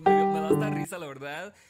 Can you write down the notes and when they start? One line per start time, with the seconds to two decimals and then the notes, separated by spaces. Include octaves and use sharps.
0.06 G3 G4
0.50 D3